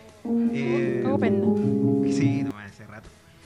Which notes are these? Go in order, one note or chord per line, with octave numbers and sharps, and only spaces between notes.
A#3
A#3
F4
G3
G#2
G3
G#3
C#3
C#3
C4
C#3